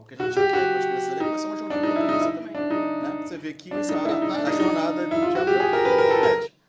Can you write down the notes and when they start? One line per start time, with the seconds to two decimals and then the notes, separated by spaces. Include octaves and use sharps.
0.20 F#4
0.37 G4
0.53 F#4
1.20 D#4
1.70 D4
1.83 D#4
1.96 E4
2.09 D#4
2.21 E4
2.55 D4
2.70 D#4
3.71 D4
3.89 D#4
4.05 E4
4.22 D#4
4.34 D4
4.47 D#4
4.60 D#4
5.11 E4
5.22 F4
5.35 F#4
5.47 G4
5.60 G#4
5.73 A#4
5.85 B4
5.98 A#4
6.10 A4
6.23 A#4